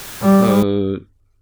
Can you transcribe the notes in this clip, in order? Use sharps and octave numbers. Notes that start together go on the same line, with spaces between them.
G3